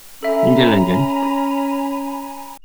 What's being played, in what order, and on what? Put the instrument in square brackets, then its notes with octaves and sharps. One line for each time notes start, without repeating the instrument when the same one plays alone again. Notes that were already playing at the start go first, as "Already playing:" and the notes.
[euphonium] C#4 [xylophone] A4 E5 [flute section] G#5 A#5 B5